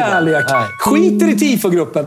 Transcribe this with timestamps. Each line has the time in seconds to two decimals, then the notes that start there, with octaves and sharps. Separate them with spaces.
0.13 F#6
0.54 C#6
0.86 G#3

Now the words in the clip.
kärlek. Nej. Skiter i tifogruppen.